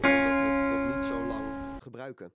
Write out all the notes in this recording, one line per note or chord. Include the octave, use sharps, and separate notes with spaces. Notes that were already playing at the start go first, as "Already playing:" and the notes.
C#4 F4